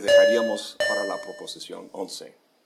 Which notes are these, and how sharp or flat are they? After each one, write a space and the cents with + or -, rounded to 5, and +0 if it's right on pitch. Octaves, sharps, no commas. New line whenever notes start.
D5 -40
D5 +30